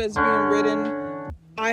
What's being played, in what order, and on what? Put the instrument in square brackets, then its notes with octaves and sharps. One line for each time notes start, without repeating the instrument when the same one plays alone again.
[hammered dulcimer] D3 C#4 F#5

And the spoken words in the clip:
is being written, I